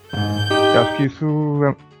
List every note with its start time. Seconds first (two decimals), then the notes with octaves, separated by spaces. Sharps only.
0.13 D#2 G#2 G6
0.50 D#4 G4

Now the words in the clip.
Eu acho que isso é,